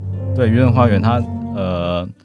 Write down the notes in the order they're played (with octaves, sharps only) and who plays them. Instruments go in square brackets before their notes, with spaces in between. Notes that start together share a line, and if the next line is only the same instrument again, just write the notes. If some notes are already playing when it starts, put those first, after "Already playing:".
Already playing: [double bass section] G1 F#2
C4
A3
F#1 F#2 A#3